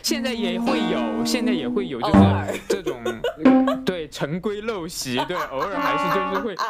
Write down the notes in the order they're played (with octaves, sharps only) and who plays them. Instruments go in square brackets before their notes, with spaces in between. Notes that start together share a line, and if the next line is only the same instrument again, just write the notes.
[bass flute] A#3
[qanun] G#3 D#4 F#4
[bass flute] B3
B3
[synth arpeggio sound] G2
C4
[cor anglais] C#4 [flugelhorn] D4